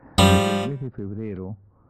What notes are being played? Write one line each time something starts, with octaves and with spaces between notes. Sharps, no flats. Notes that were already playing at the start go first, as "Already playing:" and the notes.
F#2 F3 G3